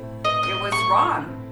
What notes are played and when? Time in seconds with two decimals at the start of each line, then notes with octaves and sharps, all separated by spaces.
0.25 D#5
0.43 D#5
0.72 C#6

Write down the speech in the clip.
it was wrong.